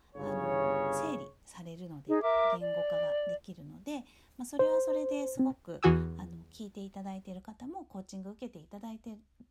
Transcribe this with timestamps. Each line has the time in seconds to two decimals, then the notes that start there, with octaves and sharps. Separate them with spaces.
0.15 G1 C#3 C#5
2.07 D#4 G#4
2.22 A#4 E5 D6
2.60 D5
4.59 C5
5.39 C4
5.83 E2 E3 F#4 G#5 D#6 E6